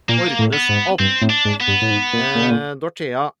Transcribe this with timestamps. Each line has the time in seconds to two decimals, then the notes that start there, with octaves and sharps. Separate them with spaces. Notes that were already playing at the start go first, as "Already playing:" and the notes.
0.09 A#2 A#3
0.39 A2
0.53 B3
0.69 G#2
0.99 G2 C4
1.22 A2
1.30 D4
1.45 G#2
1.60 B3
1.68 G2
1.82 A2
1.91 G#2
2.13 A#2
2.35 A#2
2.43 B2
2.50 A#2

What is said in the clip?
ordnes opp. Uh, Dorthea,